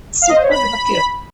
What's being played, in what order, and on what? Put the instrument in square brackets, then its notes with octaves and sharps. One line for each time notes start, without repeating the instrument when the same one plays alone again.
[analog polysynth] F5
D#5
C5
C#5
B5